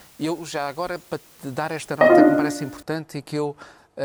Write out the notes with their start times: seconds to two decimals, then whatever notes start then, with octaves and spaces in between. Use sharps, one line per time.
2.01 D#5
2.10 F4
2.18 D4